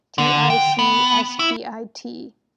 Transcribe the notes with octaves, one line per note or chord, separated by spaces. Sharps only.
D3
G5
B3
E4